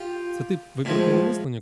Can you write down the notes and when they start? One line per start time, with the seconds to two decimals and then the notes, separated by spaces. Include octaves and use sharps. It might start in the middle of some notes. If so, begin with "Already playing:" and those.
Already playing: F4 G4
0.85 A2 F3 G#3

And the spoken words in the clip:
Це тип вибіркового мислення,